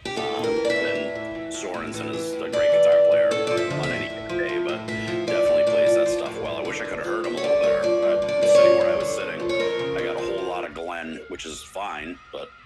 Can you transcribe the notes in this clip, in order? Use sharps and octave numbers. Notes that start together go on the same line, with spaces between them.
G4
A2 A4
E3
A#4
E3
D5
E5
A2
A2
E3
E3
A2
A2
E3
E3
A2
A2 D5
E3
E3
A2
A2 A4
F3 D5
E5
F3
E5
A2
A2
F3
F3
A2
A2 E5
F3
F3 D5
A2
A2 D5
F3
F3
A2
G2
D3
G2
F3
G2 E5
C#5
D3 D5
G2 C#5
F3 D5
G2
D3
D5
G2 D5
C#5
F3
G2
D3
G2
F3
C#5
F2 A#4
C#3
F2
F3
F2